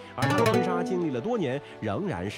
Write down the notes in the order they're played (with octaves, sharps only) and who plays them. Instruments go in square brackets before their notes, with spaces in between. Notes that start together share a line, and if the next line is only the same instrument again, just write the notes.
[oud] C#3
D4
A#3
A3
B3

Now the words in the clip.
而她的婚纱经历了多年，仍然是。